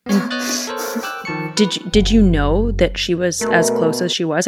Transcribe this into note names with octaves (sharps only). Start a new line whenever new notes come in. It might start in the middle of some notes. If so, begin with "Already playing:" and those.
B3 C#5
B3 C#5 D#5 D#6 F#6 A6
A4 A#4 C5 C#5
G5 D6 E6 F#6
D#3 F3 A5 C#6 C#7
B4
F#1
B2 A3 A#4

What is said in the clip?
And- Did you did you know that she was as close as she was?